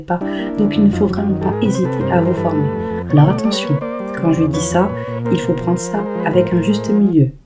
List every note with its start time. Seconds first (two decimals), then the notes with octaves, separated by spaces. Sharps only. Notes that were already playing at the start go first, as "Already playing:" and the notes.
0.21 G3 D4 E4
0.39 A#3
0.57 D3
0.75 F2
0.93 F#2 D#4 F4
1.11 F#2
1.17 F4 G4
1.29 D#3
1.41 G4 A4
1.48 G#2
1.53 G#4 A#4
1.65 C3 B4
1.75 C5
1.83 C3 A4 B4
2.01 G2 A#4 C5
2.13 A4 B4
2.19 E3
2.25 A#4 C5
2.37 G2 A4 B4
2.55 A3
2.73 F2
2.91 F2
3.10 B2 C#5
3.17 D5
3.24 C#5
3.27 A3 D5
3.38 C#5
3.45 G3 D5
3.52 B4 C#5
3.64 A#3
3.81 A#3 C5 D5
4.00 G3
4.17 C#3
4.35 E2
4.53 F3 B4 C#5
4.71 F2
4.89 A#2
5.07 A#2
5.25 A#3 A#4 C5
5.43 B2
5.61 F3
5.79 F3
5.97 G#3
6.06 A#4
6.15 F3 B4
6.33 A2 A#4 C5
6.51 A2
6.70 G#3
6.87 F3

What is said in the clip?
pas. Donc il ne faut vraiment pas hésiter à vous former. Alors attention, quand je dis ça, il faut prendre ça avec un juste milieu.